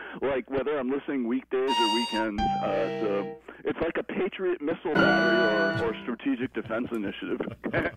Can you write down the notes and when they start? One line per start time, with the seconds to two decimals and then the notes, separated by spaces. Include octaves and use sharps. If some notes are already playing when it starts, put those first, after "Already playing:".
1.69 A#5
2.38 C#3 G3 G5
2.67 E4 A#4
4.95 A1 E3 G3 F6 F#6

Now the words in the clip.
Like whether I'm listening weekdays or weekends. Uh, so it's like a Patriot missile battery or or strategic defense initiative.